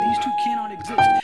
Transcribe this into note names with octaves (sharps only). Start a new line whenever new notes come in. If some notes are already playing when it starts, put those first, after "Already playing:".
Already playing: G#5
G5